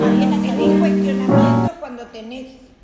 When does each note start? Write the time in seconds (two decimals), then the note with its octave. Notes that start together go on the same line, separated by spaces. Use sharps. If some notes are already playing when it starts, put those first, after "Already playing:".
Already playing: D#3 G3 A#3
0.57 G3 A#3 D#4 G4
1.28 A#2 F#3 A3 C#4